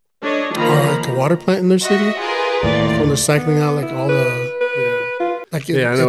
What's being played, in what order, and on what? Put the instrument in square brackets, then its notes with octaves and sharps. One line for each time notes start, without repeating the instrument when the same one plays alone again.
[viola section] D4 A4 C#5 D#5
D#3 F3 A#3 A#5 B5
[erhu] F#4 [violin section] D#5 E5 F#5
[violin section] F4 A#4 B4 [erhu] G#4
[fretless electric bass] D#2 A2 [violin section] F4 [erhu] D5
[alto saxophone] B3
E4
B4
B4
F4